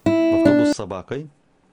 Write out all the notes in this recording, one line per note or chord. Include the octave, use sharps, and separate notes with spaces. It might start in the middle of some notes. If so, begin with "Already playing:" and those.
E4
D4